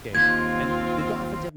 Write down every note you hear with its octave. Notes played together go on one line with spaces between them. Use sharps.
D#2 C4 F4 G#6